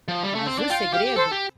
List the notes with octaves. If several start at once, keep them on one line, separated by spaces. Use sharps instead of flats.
F3
G3
A3
C4
D4
F4 G5
G4 F5
A4 C5
G4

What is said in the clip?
Mas o segredo